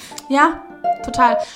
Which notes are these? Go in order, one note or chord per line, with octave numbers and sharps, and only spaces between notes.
D4 A5
F4 G5
D4
F5
A4
D#5